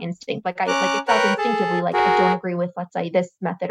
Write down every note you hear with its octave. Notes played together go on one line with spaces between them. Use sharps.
C#4 A#5 D6 F#6
A#4 B4 C#5 G5 A#5 F#6
G#4 A4 A5
F#4 G#4 A#4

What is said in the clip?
instinct. Like i like it felt instinctively like i don't agree with let's say this method